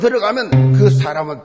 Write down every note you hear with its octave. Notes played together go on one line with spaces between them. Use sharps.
C3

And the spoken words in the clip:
들어가면 그 사람은